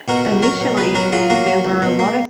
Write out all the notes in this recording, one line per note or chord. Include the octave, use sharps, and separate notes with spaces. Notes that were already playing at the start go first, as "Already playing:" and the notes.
B2 F#4 A#4
C#2
F#3 A#4 C#5
B2
C#2 G#4 B4
F#3 F#4 A#4
F#3 F4 G#4
A#3 F#4 A#4
F#3
C#2
B2
A#3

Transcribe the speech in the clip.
initially there were a lot of